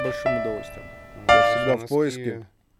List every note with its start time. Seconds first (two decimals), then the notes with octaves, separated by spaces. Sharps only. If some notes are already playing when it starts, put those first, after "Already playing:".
Already playing: D5
0.26 E5
1.29 D5 F5